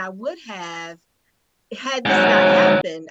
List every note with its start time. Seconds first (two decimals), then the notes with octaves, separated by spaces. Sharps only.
2.05 G#2 F#3